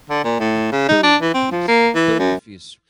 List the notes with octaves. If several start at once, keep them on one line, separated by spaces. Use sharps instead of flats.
D3
A#2
A2
C#3
D#4
D4
E3
C4
F3
A#3
E3
F#2